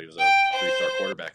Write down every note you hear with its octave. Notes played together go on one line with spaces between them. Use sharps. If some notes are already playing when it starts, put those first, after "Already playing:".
G5
C5